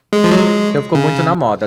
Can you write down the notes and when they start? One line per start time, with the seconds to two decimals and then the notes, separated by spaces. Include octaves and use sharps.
0.13 G#3
0.24 F3
0.31 F#3
0.39 G#3
0.95 C#3